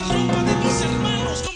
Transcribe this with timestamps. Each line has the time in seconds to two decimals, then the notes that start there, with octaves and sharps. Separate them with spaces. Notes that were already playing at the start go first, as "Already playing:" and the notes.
Already playing: F#3
0.10 B2 F4
0.29 C#2 F4
0.46 C#2 G#4
0.64 C#2 A#4
0.83 B2
1.01 C#2
1.19 D#2 B4